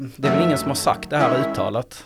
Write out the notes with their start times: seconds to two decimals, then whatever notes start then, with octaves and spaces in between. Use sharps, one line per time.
0.24 F#2 D#3 F#3 A3 E5
1.19 D#3 G#3 C#4 E4 E5